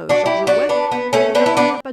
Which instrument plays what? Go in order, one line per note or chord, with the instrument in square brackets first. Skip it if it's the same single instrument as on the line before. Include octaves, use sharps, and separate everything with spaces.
[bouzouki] D4 F#4
E4 G4
D4 F#4
B3 D4
B3
A3 C#4
B3 D4
E4
B3 D4